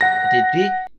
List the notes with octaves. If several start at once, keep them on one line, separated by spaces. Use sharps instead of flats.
F#5 A#6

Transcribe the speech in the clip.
Og det er det,